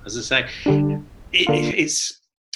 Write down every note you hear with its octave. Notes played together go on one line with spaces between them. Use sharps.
D3 G3 D4
D3 A#3 F4